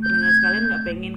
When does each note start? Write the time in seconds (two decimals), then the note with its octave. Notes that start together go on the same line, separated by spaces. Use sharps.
0.03 G6
0.22 G#6
0.42 G6